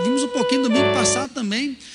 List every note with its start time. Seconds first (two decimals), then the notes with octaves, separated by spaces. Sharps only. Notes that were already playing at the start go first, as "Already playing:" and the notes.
Already playing: B4
0.30 B4
0.71 G#2 F#3 A3 D5